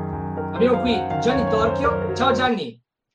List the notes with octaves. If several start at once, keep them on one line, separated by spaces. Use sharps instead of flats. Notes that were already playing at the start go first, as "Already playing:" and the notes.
Already playing: F#2 D#3 G#4
F#2
D#3 A#4
C5
F#3
F5
F#2
F#5
D#3 F5
C#5
F#2
C#5
F#2
C5
F#2 A#4
A#4
F#3
C5